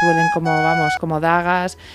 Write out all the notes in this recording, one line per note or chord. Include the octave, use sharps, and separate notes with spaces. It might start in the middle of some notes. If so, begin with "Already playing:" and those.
Already playing: G#5
F#5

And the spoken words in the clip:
duelen como, vamos, como dagas,